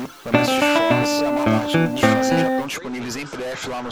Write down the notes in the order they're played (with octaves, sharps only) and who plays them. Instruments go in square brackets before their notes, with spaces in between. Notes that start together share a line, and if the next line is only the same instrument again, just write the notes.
[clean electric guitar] B2 D4
C4
D4
E4
B2 D4
A2
E3
A2 C4
E3